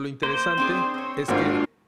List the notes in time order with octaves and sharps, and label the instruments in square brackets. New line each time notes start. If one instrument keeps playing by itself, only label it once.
[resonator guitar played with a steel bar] A#3 [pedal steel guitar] C5
[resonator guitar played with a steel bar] C4 D4 G#4
C4 C#5
[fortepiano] G#1 A#3 C5 [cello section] D4 F4 [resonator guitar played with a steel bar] F#4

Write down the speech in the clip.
lo interesante es que